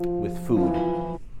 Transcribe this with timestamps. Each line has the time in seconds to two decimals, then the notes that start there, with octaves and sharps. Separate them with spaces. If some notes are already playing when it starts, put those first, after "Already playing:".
Already playing: F3
0.57 F3
0.63 E3